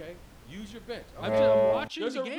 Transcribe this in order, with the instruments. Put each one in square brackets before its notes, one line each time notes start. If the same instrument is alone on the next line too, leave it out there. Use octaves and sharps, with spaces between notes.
[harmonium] A2